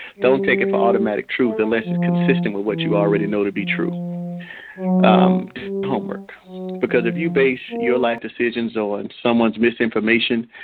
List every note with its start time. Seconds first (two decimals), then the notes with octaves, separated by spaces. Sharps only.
0.19 G3
1.44 A3
1.86 F3
2.69 E3
3.53 F3
4.79 F#3
5.62 G3
6.46 F#3
6.87 F3
7.71 A#3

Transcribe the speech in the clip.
Don't take it for automatic truth unless it's consistent with what you already know to be true. Um, homework because if you base your life decisions on someone's misinformation,